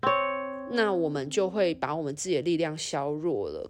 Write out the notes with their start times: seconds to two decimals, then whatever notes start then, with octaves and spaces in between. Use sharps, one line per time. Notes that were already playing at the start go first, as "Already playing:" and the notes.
0.03 C4 C#5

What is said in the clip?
那我们就会把我们自己的力量削弱了。